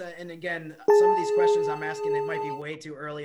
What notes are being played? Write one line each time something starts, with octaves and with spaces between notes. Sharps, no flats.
G#4 A5